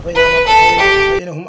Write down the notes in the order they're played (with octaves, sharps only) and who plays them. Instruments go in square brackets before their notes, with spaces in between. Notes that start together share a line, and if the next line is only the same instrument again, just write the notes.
[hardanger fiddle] B4
A4
G4